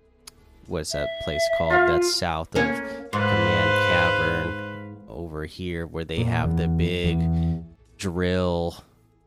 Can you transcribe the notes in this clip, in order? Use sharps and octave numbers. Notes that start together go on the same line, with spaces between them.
E5
F4 F5
A#3 C#4
G#2 B4 C5 F5
A#2
E2
E2